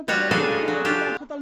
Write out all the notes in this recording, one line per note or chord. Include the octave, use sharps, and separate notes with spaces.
G3 F4 F#4 C#5
C#3 D4 G#4 A4 D#5 G#5
F#3
D4 F4 G4